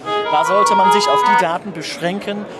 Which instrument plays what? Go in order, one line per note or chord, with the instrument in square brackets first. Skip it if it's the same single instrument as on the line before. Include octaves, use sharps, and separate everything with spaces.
[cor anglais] G#4 [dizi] D#5
[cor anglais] A#4 [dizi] B5
[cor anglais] B4 [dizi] C#6
[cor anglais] A#4 [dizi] A#5
[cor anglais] G#4
[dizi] B5
[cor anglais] G#4
[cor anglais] B3 [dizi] A#5